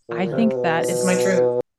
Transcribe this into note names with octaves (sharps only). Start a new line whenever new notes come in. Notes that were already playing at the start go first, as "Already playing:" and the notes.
A#2
C3
B2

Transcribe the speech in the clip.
I think that is, is my truth.